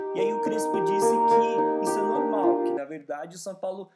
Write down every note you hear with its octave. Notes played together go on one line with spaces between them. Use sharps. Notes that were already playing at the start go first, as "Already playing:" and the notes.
Already playing: D#4 G4
A#4
D#4
G4
A#3
A#3
D#4
G4
D4
F4